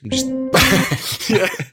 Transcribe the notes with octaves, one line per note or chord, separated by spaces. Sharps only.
C4
C4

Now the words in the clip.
I'm just Yeah.